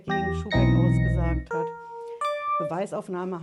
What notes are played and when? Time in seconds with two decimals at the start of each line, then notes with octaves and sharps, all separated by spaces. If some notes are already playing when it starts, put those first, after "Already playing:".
0.08 E2 G4 A#6
0.51 B1 E3 C4 D#4 A#6 C#7
1.51 A#4
2.21 D5 D6